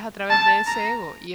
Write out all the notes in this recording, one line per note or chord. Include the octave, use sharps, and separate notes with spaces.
A5
A#5